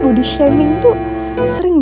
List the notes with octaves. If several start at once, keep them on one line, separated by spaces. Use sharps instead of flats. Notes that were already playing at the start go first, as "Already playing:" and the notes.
Already playing: A2 F3 A4
A2 F3
A2 F3 B4